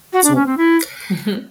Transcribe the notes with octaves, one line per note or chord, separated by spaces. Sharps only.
F#4
D4
C#4
C4
E4